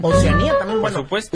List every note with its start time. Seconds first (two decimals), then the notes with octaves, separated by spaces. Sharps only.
0.11 A1 G2 F#3 C#5
0.30 D5
0.50 C#5
0.69 A4